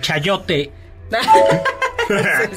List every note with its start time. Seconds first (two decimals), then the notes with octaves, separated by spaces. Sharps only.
1.27 A5
1.33 C#5
1.39 E5